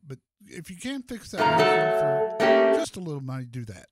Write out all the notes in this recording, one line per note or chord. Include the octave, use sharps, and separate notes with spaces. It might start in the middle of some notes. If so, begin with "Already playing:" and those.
F#2 A#2 A3 A#3 A#5
F#3 A3 A4
A3 A#3 C#4 G4